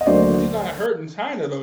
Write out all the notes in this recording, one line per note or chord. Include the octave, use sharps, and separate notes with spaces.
D#5
D2 D3 F#3 A#3 C5 D5